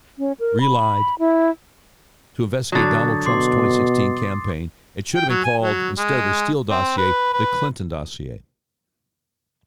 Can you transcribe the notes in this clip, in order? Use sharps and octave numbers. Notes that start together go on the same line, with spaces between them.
C#4
A#4
B5
E4
D3 F#3 D#6 A6
B2 C6 D6 C7
G5
F#3
G#5
F#3
G#3
C4
B4
B4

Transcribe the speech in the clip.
relied to investigate Donald Trump's 2016 campaign. It should have been called, instead of the Steele dossier, the Clinton dossier.